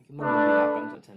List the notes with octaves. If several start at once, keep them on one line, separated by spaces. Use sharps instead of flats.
A3 D4 B4